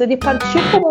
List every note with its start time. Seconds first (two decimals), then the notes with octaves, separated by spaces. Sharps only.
0.21 D#2 A3 D#5 G5
0.40 E1 G3 B3
0.58 D2 C#3 F#3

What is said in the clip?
ele partiu como